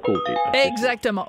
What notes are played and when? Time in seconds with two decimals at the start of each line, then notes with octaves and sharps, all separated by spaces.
0.05 B4
0.15 D#6
0.26 F5
0.36 G#5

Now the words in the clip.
côté. là. Exactement.